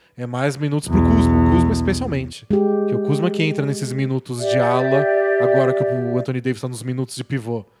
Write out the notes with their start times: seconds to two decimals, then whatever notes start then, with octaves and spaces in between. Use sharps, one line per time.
0.86 B1 E2
2.51 G#3 G4
4.39 G4 D5 E5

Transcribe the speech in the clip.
é mais minutos pro Kuzma. O Kuzma especialmente. Que o Kuzma que entra nesses minutos de ala, agora que o Anthony Davis está nos minutos de pivô.